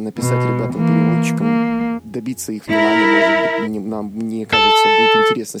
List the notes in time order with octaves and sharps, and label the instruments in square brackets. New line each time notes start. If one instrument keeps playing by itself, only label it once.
[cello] B2
E3 A#3
A#3
[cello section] E4 A#4
[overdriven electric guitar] A4